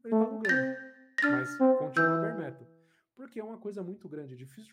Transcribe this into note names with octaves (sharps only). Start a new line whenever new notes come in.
A3
A6
C4 G6 A#6
A#6
D4 F6 A6
C4
E3 E6 G6